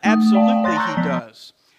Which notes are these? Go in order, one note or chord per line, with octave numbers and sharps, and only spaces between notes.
A3 D#6
D5 F5 G5 A5
C#5 C6 F#6 A6 A#6
A5 A#5 C#6 E6 F#6 G6
F3 B6